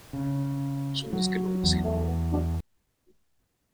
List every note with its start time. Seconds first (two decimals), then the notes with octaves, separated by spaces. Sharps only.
0.13 C#3
1.13 F#3
1.64 E2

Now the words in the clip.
son las que lo hacen.